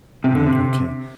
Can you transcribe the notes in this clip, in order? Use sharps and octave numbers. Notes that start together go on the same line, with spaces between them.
C3
D3
C3